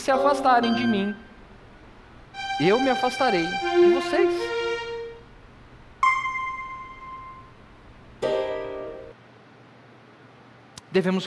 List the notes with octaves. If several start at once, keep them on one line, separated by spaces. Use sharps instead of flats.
C4 C#4 G4 F5
A#2 F4 G6
G5
F4
A#4
C6
D4 E4 G4 A#4 C5 D#5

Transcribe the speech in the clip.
se afastarem de mim, eu me afastarei de vocês. Devemos